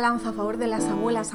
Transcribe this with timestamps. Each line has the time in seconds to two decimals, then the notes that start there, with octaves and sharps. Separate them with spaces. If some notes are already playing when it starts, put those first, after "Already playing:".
0.15 A2
0.78 E3 B3 D4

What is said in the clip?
lanza a favor de las abuelas,